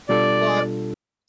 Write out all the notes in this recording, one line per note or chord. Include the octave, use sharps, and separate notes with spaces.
B2 G3 D4 F4 A4 D5